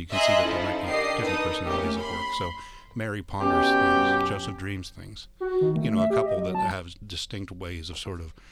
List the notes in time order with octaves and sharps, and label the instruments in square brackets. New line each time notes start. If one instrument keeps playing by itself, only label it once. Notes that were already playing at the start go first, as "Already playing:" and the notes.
[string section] D#5 E5 G#5 A#5 C6 F#6
F3 C#4 D#4 E4 A4
D3 D#3 G4 D#5 C7
D#4 A4 B4 D#6
A3 A#3 C#4 G4
B5 C6
[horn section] B2 C#4 G4
[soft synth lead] F#4
D#3
A3
E5
G4
D#5
F#3
A5